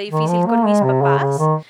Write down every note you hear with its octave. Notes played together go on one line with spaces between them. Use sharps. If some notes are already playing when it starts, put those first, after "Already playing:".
D#3
F3
A#3
G#3
C3
C#3
C#3
D#3